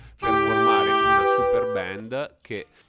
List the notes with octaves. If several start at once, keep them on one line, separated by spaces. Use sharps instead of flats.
A2 A3 E4 G4
B4